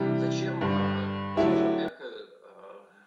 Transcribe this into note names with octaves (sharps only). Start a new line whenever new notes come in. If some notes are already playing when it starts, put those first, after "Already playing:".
Already playing: C3 E3 G3 D4 G4
G2 D3 G3
D3 F#3 A3 E4 G4